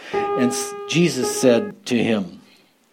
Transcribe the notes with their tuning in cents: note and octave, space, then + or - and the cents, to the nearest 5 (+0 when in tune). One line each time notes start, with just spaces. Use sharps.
G#4 -40
G#4 +0